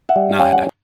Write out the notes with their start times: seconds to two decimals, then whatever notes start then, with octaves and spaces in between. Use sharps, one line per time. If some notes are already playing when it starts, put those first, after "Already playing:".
0.09 E5 F#5
0.16 G3
0.39 C#4 F5 G5
0.53 F#5